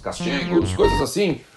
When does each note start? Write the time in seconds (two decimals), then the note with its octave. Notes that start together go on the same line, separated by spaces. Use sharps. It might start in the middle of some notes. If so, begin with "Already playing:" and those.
0.20 F3
0.41 F3
0.62 F#2
0.83 F#1 A#5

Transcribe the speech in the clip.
castigos, coisas assim.